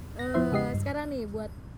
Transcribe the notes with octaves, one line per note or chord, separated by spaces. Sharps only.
A#6
F3 B3 E4 C5 E5
C#3 G#3 G4 D#5 C7
G2